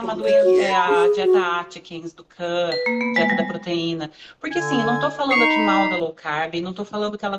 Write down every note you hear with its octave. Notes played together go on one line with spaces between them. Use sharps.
C#5
F#4
B5
G#4
F#4
B4
A#3
B3
G#3
G3
D3 G#5
D#4 C#6 C7 F7
B5